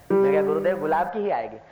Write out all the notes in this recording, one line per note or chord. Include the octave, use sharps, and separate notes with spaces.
G3 G4